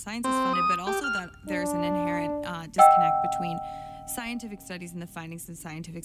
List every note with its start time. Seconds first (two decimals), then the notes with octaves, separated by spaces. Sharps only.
0.24 C4
0.53 D#6
0.87 G4
1.04 F6
1.48 D4
2.78 D#5 F#5 G5 E6